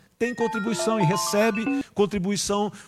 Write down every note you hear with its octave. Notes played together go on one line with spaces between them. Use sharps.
A#6
A5
F6
F4
E5
A5
C6
D6
F#6
E7
C#4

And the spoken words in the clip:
tem contribuição e recebe contribuição